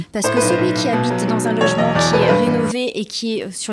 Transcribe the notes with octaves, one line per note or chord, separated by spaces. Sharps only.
A2 C5
B1 B4
C5
B1
B1
B2
F#3
B2
F#3
E1 C#5
E1 D#5
E2 D5
B2 B4
C5
G2 B4
A1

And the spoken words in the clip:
Parce que celui qui habite dans un logement qui est rénové et qui est sur